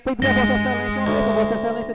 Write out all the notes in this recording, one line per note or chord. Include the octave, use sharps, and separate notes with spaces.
G2 G#3 A#6 G7
D2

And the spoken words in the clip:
pedi a Vossa Excelência uma pessoa. Vossa Excelência